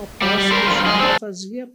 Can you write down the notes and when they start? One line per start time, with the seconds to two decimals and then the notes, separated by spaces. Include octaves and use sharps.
0.22 G3
0.38 G3
0.51 A#4 C5
0.67 G2 F4
0.87 G#4 D#5
1.00 C4 D4